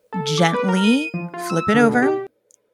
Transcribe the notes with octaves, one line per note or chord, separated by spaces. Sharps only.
A4
D6
B4
A#4
D#7
F3
F4
E6
D3
B2
G4